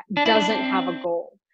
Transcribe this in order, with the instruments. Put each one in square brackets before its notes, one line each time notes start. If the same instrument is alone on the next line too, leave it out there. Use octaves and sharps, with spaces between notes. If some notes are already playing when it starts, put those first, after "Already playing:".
[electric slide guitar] D4
E4
D4
C4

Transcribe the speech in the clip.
doesn't have a goal.